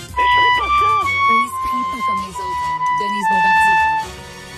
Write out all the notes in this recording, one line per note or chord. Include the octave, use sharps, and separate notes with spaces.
B5
D6
C#6
C6
B5
B5
A5